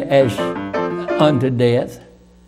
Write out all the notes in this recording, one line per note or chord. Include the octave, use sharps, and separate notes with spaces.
G2
F3 C4 A4 D5
G2
F3 C4 A4 D5
F3
D4 F4 D5
F3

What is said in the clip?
as unto death.